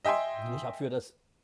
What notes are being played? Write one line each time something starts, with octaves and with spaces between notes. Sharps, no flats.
D#5 E5 G5 G#5 C6